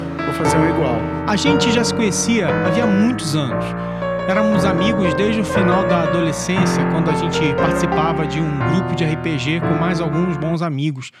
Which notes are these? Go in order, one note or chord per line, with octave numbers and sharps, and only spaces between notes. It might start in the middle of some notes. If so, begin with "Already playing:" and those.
Already playing: E2 C#3 E3
E4
E2 C3 D#3 A4
G1 F#2 D3 A#4
A1 G#2 E3 B4
C#5
B4
A#1 A#2 F3
C#5
C#5
C#5
F1 E2 C3 D#3 C#5
C#5
C5
C5
B1 A#2 F3 B4
C#5
D5
C#5
F1 F2 C3 F3
A4
A#4
C#2 C#3 F3 C5
C5
G4
E2 B2 F4
D2 D3 F3 E4
F4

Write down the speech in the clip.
vou fazer um igual. A gente já se conhecia havia muitos anos. Éramos amigos desde o final da adolescência, quando a gente participava de um grupo de RPG com mais alguns bons amigos.